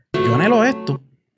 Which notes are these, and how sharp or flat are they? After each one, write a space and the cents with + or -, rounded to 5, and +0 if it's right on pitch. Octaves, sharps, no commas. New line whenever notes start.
F#3 +0 A3 +0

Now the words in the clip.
yo anhelo esto,